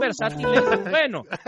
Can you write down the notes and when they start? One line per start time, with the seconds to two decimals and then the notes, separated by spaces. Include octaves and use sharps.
0.19 D3
0.35 D3
0.43 B4
0.50 A3
0.56 B4
0.66 G3 A4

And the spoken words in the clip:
versátil es. Bueno,